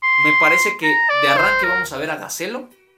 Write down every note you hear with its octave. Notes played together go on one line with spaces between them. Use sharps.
C6
A#5
D5
C5
A#4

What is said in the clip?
Me parece que de arranque vamos a ver a Gacelo.